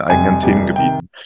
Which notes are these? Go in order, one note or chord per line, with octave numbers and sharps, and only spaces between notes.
F1 F2 C3 G3 G#5
F1 F2 C3 G3
C3 D#3 G5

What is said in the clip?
eigenen Themengebieten.